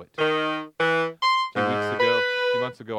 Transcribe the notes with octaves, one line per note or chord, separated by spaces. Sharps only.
D#3
E3
C6
G#2
B4